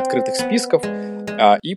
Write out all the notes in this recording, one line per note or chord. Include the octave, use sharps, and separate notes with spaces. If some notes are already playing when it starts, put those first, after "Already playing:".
Already playing: C4
B3
G#3
G#3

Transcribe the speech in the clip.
открытых списков, и